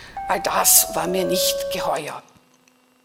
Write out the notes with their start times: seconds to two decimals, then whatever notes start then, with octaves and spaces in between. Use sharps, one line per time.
0.17 G5
0.47 F#5
0.77 E5
0.98 D5
1.18 C#5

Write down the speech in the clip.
All das war mir nicht geheuer.